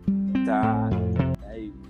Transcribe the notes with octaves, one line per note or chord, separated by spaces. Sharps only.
G3
C4
A2
F2
C3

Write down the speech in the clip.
tá, Aí